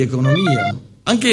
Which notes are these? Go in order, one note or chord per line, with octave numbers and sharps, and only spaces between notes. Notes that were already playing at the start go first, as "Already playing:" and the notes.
D5
D6
F5